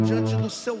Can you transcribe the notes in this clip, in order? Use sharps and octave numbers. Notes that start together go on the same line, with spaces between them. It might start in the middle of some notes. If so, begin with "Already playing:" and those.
Already playing: A2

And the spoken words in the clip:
diante do seu